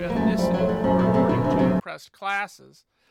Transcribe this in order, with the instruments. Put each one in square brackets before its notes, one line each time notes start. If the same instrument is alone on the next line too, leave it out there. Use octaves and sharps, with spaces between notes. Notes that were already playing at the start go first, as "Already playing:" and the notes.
Already playing: [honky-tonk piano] F3
[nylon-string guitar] A#3
[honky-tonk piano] F#2 [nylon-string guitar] A3
[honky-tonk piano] F3 [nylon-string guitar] G3
[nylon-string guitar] F#3
[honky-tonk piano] A3
[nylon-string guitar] G3
[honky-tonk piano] F#2 [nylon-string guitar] F3
[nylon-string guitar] B2
[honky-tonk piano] A3
[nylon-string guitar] C3
[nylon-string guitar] B2 [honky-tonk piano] D3
[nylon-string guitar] C3
[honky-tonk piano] F#2
[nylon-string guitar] C3